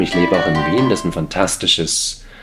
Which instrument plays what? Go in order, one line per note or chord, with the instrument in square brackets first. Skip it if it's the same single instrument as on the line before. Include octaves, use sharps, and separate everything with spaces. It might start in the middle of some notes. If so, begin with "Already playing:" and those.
Already playing: [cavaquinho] G5
[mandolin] E4 [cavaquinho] D5
[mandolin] F#4 [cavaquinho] D5
[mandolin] G4 [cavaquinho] C6
[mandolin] E4 [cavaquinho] C6